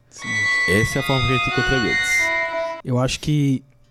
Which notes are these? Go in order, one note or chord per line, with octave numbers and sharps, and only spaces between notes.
C#6 B6
F5 D#6
F#4 F#6
A#6 C7
E4